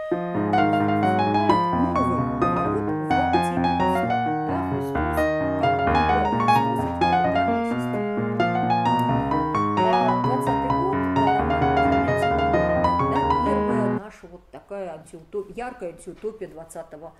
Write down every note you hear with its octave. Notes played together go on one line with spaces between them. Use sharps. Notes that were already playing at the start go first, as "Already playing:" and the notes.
Already playing: D#5
F3
G#2
F#5
D#3 F5
F5
G#2
F5
F#3 F#5
G#5
G#2
G#5
F3 B5
F2
B2 C#6
C#2
F3 D#6
D#6
G#2
D#3
F2 F#5
F3 G#5
F2
G#5
F#3 A#5
F5
A#2
F#5
D#3
F#2
C#3
D#2
D#3 D#5
F#2
C#3 F5
F5
D#2
G#5
G#3 F#5
A#5
A#2
C#6
G#5
C#3 A#5
F2
F3 G#5
F#5
F#2 D#5
F5
A#3
B2
G#3
A#2
F3 F5
F#5
A#2
G#5
B2 A#5
C#2
D#3 B5
G#2 C#6
F#3 A#5
G#5
B2
B5
C#3 B5
C#2 A#5
C#3 B5
F#2
C#3 A#5
F#5
D#2
F5
C#3 F#5
F5
F#2
F5
C#3 D#5
F5
D#2
F5
F3 D#5
D#5
F2
B5
C#3 C#6
A#5
D#2
B5
G#3
B2